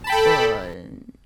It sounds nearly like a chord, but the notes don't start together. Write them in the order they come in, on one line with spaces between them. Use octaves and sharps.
A5 B5 G5 A4